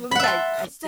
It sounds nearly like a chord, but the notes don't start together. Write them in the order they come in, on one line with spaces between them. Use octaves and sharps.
B5 F#5 E5 A5 C6